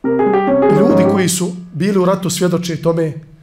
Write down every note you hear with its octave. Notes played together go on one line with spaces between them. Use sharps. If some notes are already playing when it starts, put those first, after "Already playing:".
C3 A#4
G#4
G3
G4
C3 C#4
G#4
G3
C#4
G#2 C#4
G4